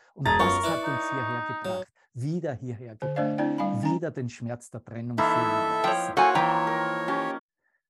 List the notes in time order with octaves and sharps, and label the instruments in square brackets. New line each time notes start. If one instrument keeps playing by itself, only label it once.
[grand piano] E1 A#5 A6 [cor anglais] G#4
[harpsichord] F#2 B3 F4 [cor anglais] A#4 [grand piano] C#6
[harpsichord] E4 B4 D5
[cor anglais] D#4
[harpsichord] F#3
[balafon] D3 C5
A3 D4 C5 D5 F5
C4 D4 E4 D5 G5
G3 F5 G#5 B5
C#4 A#5
[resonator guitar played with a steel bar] E3 [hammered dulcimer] A#3 D#4 E4 [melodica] A4 E5
[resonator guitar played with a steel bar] F3 [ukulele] C#5 G5
[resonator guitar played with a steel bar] A#3 F#4 [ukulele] A4 G#5 [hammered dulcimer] C5 G5 [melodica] C#5
[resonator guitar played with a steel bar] E3 [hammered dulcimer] F3 A#3 [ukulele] G5 A#5
[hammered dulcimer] A#4
[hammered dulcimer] C#4 [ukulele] G4